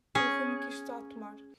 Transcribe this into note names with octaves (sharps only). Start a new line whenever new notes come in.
C#4 G#4